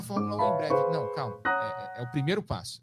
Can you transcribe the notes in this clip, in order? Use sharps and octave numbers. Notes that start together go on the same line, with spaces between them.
G#2 D6
B4 C#5 E5 F5 A5 B5
G#4 B4 C5 F5 C#6
C#5 F#5 A#5 D#6 F#6 A#6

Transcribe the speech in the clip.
Fórmula 1 em breve. Não, calma, é, é, é, o primeiro passo.